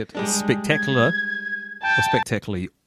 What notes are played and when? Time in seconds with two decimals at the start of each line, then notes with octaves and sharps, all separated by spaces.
0.15 G3 G#3 D4
0.70 G#6
1.82 G5 A5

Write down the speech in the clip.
it spectacular or spectacularly